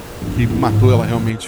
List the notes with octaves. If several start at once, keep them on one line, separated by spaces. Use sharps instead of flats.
G1
A#2
E4
G#1
E3
F1
A2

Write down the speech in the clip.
que matou ela realmente.